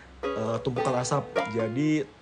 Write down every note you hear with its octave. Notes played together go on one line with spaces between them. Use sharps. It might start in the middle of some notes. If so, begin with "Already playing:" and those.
C#4 G#4 B4
B3 G4 A4
A#4 C#5 E5 F5 B5
F4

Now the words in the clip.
uh, tumpukan asap. Jadi